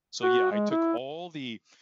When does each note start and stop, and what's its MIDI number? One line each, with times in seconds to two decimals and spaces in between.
0.23 0.51 66
0.52 0.68 56
0.70 0.94 64